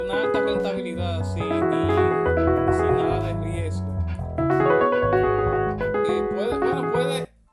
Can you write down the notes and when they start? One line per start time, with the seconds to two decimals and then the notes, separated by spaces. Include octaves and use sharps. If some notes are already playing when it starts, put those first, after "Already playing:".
Already playing: B4
0.13 C#4 B4
0.23 G#4
0.34 C#4 B4
0.45 C#5
0.55 F#3 B4
0.77 B3
0.98 F#2
1.20 F#2
1.40 F#2 G#4
1.51 E4
1.62 E3 F#4
1.72 E4
1.83 F#2
1.89 G#4
1.97 F#4
2.04 E3
2.11 G#4
2.26 E2 B4
2.37 E4
2.46 E1 F#4
2.57 E4
2.68 E1 F#4
2.79 G#4
2.89 E1 F#4
3.00 E4
3.10 G#1 E4
3.32 F#3
3.53 F#2
3.75 F#3
3.97 E2
4.18 E1
4.38 C#3 E4
4.50 F#4
4.60 E3 G#4
4.66 C#5
4.70 B4
4.81 B3 C#5
4.92 B4
5.02 G#1 C#5
5.13 F#4
5.23 G#1 G#4
5.38 G#4
5.46 G#1
5.53 F#4
5.67 G#3
5.81 B4
5.88 G#3
5.94 G#4
6.08 G#3 F#4
6.31 G#3
6.51 C#4 G#4
6.62 F#4
6.72 E3 F#4
6.83 G#4
6.94 E3 B4